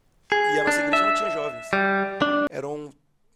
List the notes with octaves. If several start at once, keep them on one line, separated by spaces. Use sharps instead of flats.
G#4
D4
E5
G3
D4